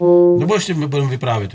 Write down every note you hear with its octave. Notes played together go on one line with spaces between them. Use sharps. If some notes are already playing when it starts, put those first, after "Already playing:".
Already playing: F3